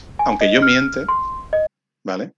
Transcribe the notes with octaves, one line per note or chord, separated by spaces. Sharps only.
G#5
D#5
F6
C6
D#5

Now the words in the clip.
aunque yo miente, ¿vale?